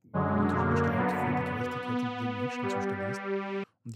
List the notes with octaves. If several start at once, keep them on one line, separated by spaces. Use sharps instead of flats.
F#2 D3 F#3 G#3
A#3
B3
G3